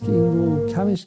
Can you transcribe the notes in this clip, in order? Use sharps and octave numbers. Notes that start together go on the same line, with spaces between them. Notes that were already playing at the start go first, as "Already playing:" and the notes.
Already playing: A#1 G#2 A#3
A#1 G#2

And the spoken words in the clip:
که این رو کمش